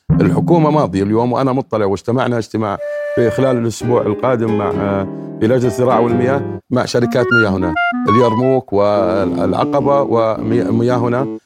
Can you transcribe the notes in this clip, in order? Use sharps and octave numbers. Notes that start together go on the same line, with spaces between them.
D#3 F3 B3 C4
D5
G#3 D4 D#4 G4
A3 C4 G#4
D#3 F3 G3 C#4 E4
A3 G4 D#5
A#3 C4 D#4 G4 C#5 D5
G#2 F3 G3 D#4 F4
A#3
F#4
F6
G3
D#4
F5
B3
C#6
B5
E5
A2
F2
D3
D2
A2
A#1
F#2
F#2
A2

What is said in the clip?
الحكومة ماضية اليوم وأنا مطلع واجتمعنا اجتماع في خلال الأسبوع القادم مع في لجنة الزراعة والمياه مع شركات مياهنا اليرموك والعقبة ومياهنا